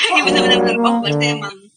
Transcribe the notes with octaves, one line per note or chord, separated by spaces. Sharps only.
F#3 G3 A#3 D4 F#4
A#3
D3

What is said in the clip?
Iya Oh. benar-benar. benar. Oh berarti emang